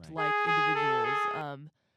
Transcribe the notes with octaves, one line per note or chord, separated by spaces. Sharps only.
G#4
G#4
A4
G#4